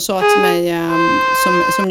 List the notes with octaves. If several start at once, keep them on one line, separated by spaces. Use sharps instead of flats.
G#4
C5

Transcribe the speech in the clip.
sa till mig um, som, som